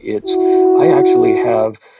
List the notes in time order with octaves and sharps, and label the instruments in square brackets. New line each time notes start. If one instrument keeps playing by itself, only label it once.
[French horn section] E4 F#4